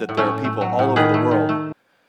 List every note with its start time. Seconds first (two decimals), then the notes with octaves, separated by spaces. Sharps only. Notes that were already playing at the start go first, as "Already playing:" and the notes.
Already playing: F#3
0.09 A2
0.17 A3 C#4
0.27 A2
0.44 A3
0.61 F#3
0.79 A2
0.96 D#3 G#4 B4
1.14 A3
1.31 D#3
1.49 A3